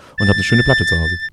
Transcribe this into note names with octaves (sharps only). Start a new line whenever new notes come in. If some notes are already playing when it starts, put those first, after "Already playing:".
A6